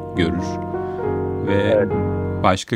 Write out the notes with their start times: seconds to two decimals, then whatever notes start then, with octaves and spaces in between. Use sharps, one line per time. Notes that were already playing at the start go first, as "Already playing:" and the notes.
Already playing: F#1 F#2 D#3 F#3 D#4 F4 A#4
0.15 F#1 F#2 D#3 F#3 F4
0.38 D#4
0.45 F4
0.74 F#4
0.98 A#4
1.03 F#1 F#2 D#3 F#3 G#4
1.47 A#4
1.90 F#1 F#2 D#3 F#3 G#4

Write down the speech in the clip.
görür ve evet. başka